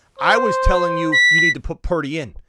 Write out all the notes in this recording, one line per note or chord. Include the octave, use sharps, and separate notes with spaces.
C5
B6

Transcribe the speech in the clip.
I was telling you you need to put Purdy in.